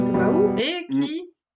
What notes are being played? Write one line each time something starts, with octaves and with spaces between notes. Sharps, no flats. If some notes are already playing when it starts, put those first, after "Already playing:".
Already playing: B2 G3 B3
B2 G3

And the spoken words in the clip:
sait pas où et qui